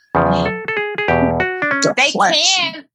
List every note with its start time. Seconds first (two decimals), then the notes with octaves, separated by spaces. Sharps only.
0.15 E2 C#3 F3
0.46 A4
0.68 A4
0.77 G#4
0.98 G#4
1.08 E2 B2 G4
1.40 F#4
1.62 D4
1.71 C#4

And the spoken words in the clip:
Mm-hmm. They can.